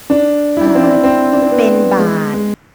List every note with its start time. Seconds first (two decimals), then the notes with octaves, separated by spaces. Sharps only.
0.10 D4
0.57 E4
0.66 D4
0.75 C4
0.84 D4
1.04 C4
1.33 D4
1.42 C4
1.51 B3
1.98 G#3
2.34 G#3